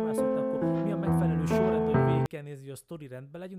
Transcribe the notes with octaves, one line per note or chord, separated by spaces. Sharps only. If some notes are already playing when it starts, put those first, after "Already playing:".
Already playing: A3
C4
E3
E2
A3
C3